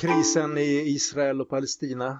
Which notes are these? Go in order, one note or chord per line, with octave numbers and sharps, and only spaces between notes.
D4 E4 A4 G5 A5 B5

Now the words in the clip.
krisen i Israel och Palestina.